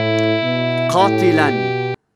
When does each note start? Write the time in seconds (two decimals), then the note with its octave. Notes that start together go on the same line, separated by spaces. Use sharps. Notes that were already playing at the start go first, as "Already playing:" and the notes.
Already playing: A2 E4
0.43 B2
0.98 A2 G4
1.52 B2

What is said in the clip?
قاتلا